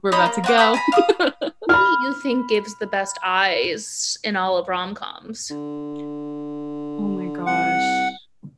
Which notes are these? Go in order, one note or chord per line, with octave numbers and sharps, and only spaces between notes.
D#4 C#5 B5 D#6
A#3
C4 F#5 D6
B4 F#5 D#6
G#5 A#5 B5
F5 D6 D#6
B5 F6
D3
C2 F#5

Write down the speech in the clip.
We're about to go. Who do you think gives the best eyes in all of rom-coms? Oh my gosh.